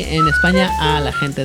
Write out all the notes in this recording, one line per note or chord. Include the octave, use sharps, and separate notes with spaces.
E6
F#6
C5
A5
A4
F6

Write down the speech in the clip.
en España a la gente